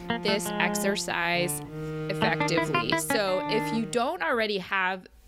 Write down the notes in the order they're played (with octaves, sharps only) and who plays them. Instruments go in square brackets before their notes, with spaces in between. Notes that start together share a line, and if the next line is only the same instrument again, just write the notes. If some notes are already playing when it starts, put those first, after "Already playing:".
Already playing: [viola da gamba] F3
[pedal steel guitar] A#3
A3
G#3
[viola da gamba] D3
D#3
[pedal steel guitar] A3
D4
E4
F4
E4
C#4
D4
[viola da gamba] D#3